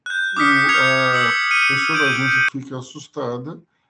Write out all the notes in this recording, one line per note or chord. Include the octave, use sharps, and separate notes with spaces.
F#6 G6
D6 D#6 F6 B6 C#7
F6 G6 G#6 C#7 F7
D6 E6 C#7 F#7
F6 C#7 D#7
G6 D7 D#7 F#7